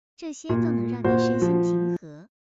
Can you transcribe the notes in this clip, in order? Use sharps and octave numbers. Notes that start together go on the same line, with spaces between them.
A#2
A#2 F#4 C5
F3